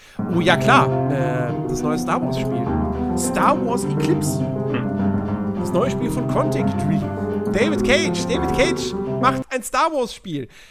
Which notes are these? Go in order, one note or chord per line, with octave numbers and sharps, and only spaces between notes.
G#2
G#2
C3
C3
C3
F4
D3
F4
F4
D#3
B2
B3
F3
F3
C3
G#3
F4
D#2
G3
B3
F3
C4
C2
B2
G3
D3
D#3
G2
C3
C3
G#3
D4
G2
G2
G#2
G#2
G3
F2
C3
G3
D#3
C3
C3
G#3
G2
F4
G2
D4
G#3
G#3
G#2
G#2
B2
B2
F3
C4
D2
D2
B2
B2
G3
C3
C4